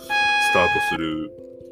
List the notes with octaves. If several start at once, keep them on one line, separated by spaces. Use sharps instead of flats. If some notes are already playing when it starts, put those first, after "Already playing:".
G#5